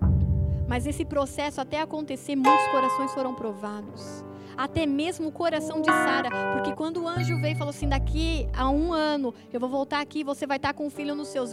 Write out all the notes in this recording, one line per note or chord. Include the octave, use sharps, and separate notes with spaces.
E1 C#2 F#2
G#4 C5
D#4
B3 F4 F#5 C#6 D#6
G3 B4
B2 C#7
A1